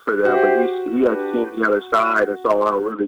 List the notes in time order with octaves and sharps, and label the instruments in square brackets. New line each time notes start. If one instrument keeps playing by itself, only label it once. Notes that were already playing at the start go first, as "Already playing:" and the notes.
[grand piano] F#4 [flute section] G4 C5 E5 G5
[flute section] D4 G4 B4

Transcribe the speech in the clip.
for them, but he he had seen the other side and saw how really